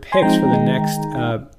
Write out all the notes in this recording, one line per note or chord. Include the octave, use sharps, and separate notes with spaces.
G#5 C6
F3 G#3 C4 D#4 G5 A#5
D#3 G#3 D#4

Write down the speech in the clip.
picks for the next uh,